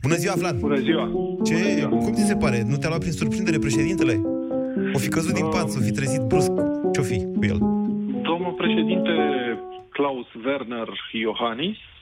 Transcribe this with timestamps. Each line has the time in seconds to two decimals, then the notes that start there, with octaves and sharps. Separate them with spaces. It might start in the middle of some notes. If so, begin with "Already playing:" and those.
0.11 F3
0.36 F3
0.62 A3
0.88 F3
1.14 F#3
1.40 A3
1.66 D4
1.92 A#2
2.18 G#3
2.43 G#3
2.70 C#3
2.95 F#2
3.21 A3
3.47 E4
3.73 E4
3.99 E4
4.25 C4
4.51 C4
4.76 G3
5.03 D#3
5.29 G#2
5.54 G#3
5.81 G#2
6.06 C4
6.32 F#3
6.58 D4
6.84 F#3
7.10 F#3
7.36 G#3
7.61 G#3
7.88 G#3
8.14 B3
8.40 F#4
8.65 A3
8.91 C#4
9.17 F#4